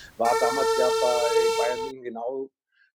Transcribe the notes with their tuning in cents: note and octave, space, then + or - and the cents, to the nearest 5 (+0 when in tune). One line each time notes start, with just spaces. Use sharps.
A4 +40